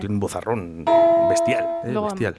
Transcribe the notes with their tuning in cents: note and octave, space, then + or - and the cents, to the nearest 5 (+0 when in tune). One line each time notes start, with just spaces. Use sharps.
E4 +30 A4 -40 A#5 +0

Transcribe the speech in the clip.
Tiene un bozarrón bestial, ¿eh? Luego, bestial.